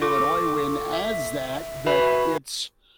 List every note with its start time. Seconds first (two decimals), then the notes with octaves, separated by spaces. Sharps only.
0.02 F4 A4 C#6 D6
0.93 E5
1.86 F#4 B4 E5 G#5 B5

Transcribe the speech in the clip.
Illinois win as that, but it's